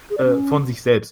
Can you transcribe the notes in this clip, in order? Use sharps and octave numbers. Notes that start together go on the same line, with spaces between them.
G#4
D5
C#4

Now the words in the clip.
äh, von sich selbst.